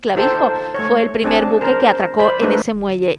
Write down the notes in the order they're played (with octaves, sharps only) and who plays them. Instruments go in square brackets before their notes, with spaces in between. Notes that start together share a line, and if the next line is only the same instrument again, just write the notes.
[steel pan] D#4 F4 A4 C5 G5 A5
A3 C#5
C4 D4 G#4 A5
A#4 C5
C5 D5 B5
A3 D4 D#4 F4 A4 B4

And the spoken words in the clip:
Clavijo. Fue el primer buque que atracó en ese muelle.